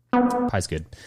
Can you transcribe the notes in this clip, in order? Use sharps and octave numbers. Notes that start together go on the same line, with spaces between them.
B3